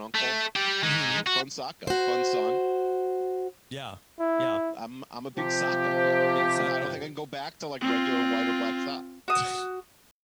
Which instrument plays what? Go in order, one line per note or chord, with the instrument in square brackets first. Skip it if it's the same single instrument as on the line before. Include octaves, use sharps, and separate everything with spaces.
[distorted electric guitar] A3
G3 G4
G#3 D#4
F#4
[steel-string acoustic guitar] F#4 C5
[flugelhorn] E4
[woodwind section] C3 F3 G4
[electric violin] C4 F4
[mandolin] F#4 D#6